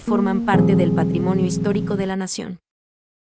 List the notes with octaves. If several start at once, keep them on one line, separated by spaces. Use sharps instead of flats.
A#3
A#2 D#3 F3 G3 C4 G#4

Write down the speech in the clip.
forman parte del patrimonio histórico de la nación.